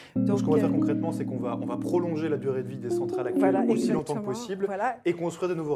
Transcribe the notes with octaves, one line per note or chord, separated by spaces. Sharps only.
A#2 G3 A#3 C4
C#4
D#4
F4
F#4
C#4
A#3
G3 B3